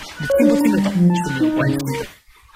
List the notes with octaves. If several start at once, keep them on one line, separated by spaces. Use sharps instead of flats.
F#6
C#5
D4
A#5
G3
F3
A5
F#6
D#4
C#3
A#4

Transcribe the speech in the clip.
你听不听得懂是没有关系的，